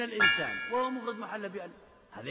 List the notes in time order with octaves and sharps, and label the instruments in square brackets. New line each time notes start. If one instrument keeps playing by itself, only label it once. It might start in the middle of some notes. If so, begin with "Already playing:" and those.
[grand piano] F6 G#6 A6 C#7 D7 F7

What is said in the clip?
الإنسان. وهو مفرد محل بأن هذا